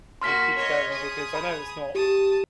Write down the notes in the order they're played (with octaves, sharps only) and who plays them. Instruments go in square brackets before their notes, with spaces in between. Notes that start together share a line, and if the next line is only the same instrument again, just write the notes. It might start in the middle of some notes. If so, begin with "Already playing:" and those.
[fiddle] A#3 F#4 [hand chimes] C6 F6 B6
[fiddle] C#5 D#5
G#4 D#6
[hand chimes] B5
[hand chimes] G4 [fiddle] A5 D#6